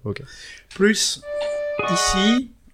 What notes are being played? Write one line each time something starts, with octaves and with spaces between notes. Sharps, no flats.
D5
G#4 D#5 F#5 C#6